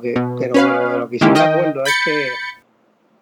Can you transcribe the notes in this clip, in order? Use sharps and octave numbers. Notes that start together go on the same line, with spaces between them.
B2
C#4 B4 F5
D#3 G#3 A#3 E4 G4
D#3 D#5 G5
B5 G6 A6 C#7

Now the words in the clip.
que, pero, pero de lo que sí me acuerdo es que